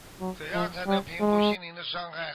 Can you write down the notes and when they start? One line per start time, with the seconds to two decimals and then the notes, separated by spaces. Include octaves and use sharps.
0.21 F#3
0.54 F3
0.87 G3
1.21 G#3